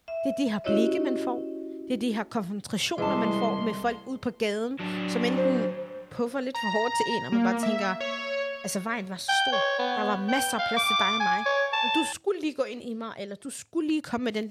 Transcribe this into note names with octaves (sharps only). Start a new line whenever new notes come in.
E5
C#4 E4 F#4 G4 C#5 D#5
C2 E3 G#3 A5 C6
F#3 D4
C5
A#5
A#3
E5
C#5
G5
C#5
B3
G5
F5
D6
G#5
C#5
A5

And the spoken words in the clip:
det er de her blikke, man får. Det er de her konfrontationer, man får med folk ud på gaden, som enten puffer lidt for hårdt til en, og man bare tænker, altså vejen var så stor. Der var masser af plads til dig og mig. Men du skulle lige gå ind i mig, eller du skulle lige komme med den